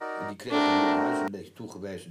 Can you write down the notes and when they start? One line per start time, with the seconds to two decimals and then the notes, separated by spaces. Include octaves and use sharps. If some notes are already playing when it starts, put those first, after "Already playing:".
Already playing: D#4 F#4 A#4 D5
0.51 A3 C4 D4 F#4 A#4